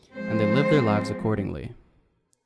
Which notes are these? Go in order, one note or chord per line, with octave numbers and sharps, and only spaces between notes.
F3 G#3 C4 C5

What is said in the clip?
and they live their lives accordingly.